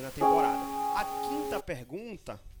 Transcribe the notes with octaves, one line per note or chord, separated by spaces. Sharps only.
C#4 G#4 C#5 G5